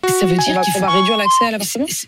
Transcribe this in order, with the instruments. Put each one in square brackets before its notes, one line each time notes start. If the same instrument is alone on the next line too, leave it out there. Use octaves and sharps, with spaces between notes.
[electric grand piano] F#4
G#5
[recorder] C#6
C6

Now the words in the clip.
Ça veut dire va, qu'il on faut va réduire l'accès à l'avortement?